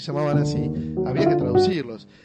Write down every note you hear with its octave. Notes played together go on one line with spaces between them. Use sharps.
F3
D3
D#2
D#2
F#3
D3 E4
F4
G2
F#4